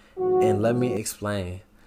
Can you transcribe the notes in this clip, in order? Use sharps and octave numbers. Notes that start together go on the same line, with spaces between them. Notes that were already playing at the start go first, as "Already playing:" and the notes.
G#1 G#2 F3 F#4
F#4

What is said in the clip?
And let me explain.